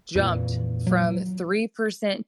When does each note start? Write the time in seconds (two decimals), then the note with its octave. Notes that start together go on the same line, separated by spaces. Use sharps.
0.15 F2 A#2 E3
0.87 F#3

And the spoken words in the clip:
jumped from 3%